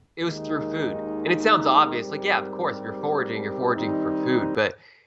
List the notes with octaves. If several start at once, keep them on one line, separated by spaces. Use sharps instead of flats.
D#2 D#3 G#3 D#4
G#2 G3 C4 G4 A#4
D#3 G3 C4 D#4